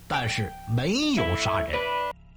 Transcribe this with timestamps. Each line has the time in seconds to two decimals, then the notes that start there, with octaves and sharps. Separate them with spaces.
0.14 G5
1.17 A3 E4
1.73 D4 B4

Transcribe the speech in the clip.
但是没有杀人，